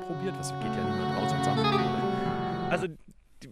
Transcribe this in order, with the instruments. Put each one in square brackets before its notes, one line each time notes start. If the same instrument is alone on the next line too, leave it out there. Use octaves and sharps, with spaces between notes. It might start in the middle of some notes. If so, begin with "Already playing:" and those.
Already playing: [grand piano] F#3 [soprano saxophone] F#4
[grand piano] C#3
C#3
A3
F#3
C#3
C#3
[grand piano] A3 [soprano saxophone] A4
[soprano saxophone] G#4
G4
[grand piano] C3 [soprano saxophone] F#4
[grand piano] G3
F2
E3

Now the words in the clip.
probiert. Was geht ja niemand raus und sammelt die, oder? Also